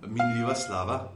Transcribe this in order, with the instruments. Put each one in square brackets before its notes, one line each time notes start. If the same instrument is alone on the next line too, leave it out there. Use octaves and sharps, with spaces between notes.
[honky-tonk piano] F5